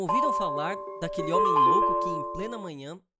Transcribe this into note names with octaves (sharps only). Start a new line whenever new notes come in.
D5 A5 C6
G4
D5
G4
G4
G4
D5
G4
A4 C6
D6
A4
A5 C6
F4
D5